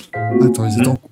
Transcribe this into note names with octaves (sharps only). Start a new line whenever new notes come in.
A2 G#4 C5 F5 B6
A3 A#3 C4 F4 F#4
C#4
A3 F#5
G#2 B3 C#5 G5